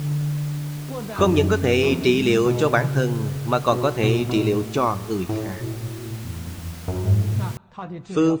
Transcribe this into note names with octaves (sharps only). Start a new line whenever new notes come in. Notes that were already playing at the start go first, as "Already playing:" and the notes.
Already playing: D3
F#2
F#2
E2
F#2
G#2
B2
C#3
B2
B2
B2
A2
A2
B2
A2
B2
A2
E2
F#2
E2
F#2
G#2
A2
B2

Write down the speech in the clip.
Không những có thể trị liệu cho bản thân Mà còn có thể trị liệu cho người khác. Phương